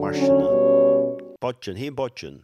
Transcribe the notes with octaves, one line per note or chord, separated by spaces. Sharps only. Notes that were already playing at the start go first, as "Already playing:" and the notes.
Already playing: D3 F#3
C#4 C#5
B2 G3 C#4